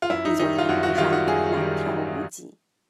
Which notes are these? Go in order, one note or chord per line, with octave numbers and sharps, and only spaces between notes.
F4
F#2 E4
D#4
D#3 G3 D#4
F4
F#2 F#4
F#4
D#3 G3 F4
F#4
F#2 G#4
D#3 G3
F#2